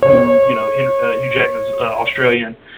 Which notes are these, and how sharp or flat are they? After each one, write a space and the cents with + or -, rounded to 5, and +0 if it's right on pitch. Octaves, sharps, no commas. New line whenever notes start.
C#5 -25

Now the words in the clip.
who you know Henry, uh, Hugh Jackman's uh, Australian